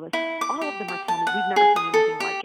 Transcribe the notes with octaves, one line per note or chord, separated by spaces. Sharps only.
E4
D6
G4
G4
A5
F#5
G#4
D#6
A4
G4